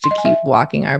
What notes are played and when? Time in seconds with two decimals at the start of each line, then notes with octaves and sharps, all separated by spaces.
0.04 C6
0.11 D#5
0.18 G#5
0.25 E5